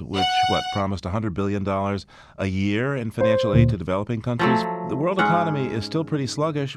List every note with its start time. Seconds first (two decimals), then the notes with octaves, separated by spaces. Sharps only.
0.16 F#5
3.20 C5
3.53 D2 A#2
4.39 F3 F#3 A3
5.19 G#2 C#4 F#5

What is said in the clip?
which, what, promised $100 billion a year in financial aid to developing countries. The world economy is still pretty sluggish.